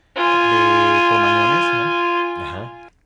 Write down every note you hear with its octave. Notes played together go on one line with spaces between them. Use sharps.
F4 G#5